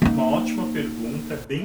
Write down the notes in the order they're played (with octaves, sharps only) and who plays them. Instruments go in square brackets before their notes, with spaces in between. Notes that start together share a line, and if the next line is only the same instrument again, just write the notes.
[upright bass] A#3 D#4